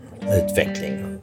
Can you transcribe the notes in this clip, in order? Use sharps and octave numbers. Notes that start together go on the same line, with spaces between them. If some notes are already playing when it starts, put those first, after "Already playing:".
G2 A#3 D4
G3